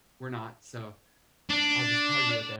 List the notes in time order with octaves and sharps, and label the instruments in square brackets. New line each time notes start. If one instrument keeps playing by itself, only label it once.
[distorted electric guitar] D4